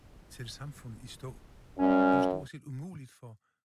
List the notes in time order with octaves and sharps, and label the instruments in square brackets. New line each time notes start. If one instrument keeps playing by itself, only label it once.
[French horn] F#2 [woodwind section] G3 C#4